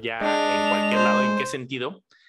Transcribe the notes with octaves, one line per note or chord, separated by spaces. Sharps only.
G#3 D4 D#5 F7
C5